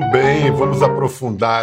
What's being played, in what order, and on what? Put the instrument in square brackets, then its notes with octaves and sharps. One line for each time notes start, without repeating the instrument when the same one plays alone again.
[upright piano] F#5
G5
D2 G#4 G#5
C#3 A4 A5
G3 C#5 C#6
C#3 A#4 A#5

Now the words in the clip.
bem, vamos aprofundar